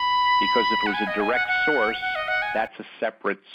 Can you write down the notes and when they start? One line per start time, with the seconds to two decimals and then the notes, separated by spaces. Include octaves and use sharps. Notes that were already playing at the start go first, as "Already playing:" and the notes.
Already playing: B5
0.86 F#5
0.94 G#5
1.07 D#5
1.20 G#5
1.34 F#5
1.48 F#5
2.01 F#5
2.15 D#5
2.28 F#5
2.42 G#5